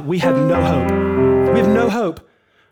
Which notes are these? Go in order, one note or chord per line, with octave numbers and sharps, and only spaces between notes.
C4
F2
G3
C3
C4